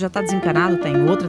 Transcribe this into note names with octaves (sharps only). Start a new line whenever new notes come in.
A4
G4
F4
F4
F4
D4
F4
D4